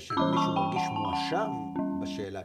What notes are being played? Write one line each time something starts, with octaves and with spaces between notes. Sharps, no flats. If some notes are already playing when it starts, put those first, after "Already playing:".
E6
E3 G3 C#4 B5 D6
B5
A5 C#6
G5 B5
F#5 A5
A5
B5
F#5 A5
G3 C#4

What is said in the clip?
שמישהו מרגיש מואשם בשאלה,